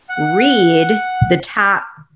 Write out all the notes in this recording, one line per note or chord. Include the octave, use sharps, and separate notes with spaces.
F#5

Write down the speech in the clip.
read the top